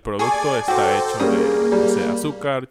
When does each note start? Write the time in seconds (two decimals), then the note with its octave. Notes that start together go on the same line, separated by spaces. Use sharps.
0.19 G#4 A4 D5 G#5 C#6 G#6
0.68 F#4 A4 C5 G5 D6
1.20 G3 A#3 C#4 G#4 D#6
1.72 G3